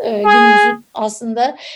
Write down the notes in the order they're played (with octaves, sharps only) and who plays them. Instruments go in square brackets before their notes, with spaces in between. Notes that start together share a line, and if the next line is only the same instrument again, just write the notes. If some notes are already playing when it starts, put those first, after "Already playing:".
[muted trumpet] G#4